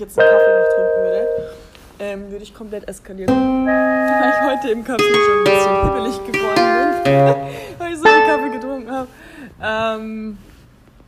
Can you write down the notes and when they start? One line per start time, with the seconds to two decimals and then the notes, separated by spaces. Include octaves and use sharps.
0.18 A#4 C5 D#5 G6
3.28 C4
3.67 D#5 G#5
4.99 G#4
5.14 C#6
5.46 G3
6.34 G4
6.56 F4
7.05 C#3
8.05 A4 A5